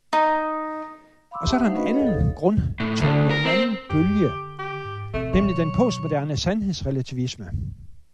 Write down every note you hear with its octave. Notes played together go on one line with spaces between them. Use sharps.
D#4
F5 B5 C6 D6 E6
C4 G4 E5 A5
A3 D4 D#4 C5 F5 F#5
C#4 F#4 B4 D#5 F5 B5
G#4 A4 C#5 D#5 F5 F#5
D#4 G4 A4 C5
A2
D2
A#4
C4
F#2 G4
D3
G4
G#2
B2 A3 C4
F#3 C#5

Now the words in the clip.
Og så er der en anden grundtone, en anden bølge, nemlig den postmoderne sandhedsrelativisme,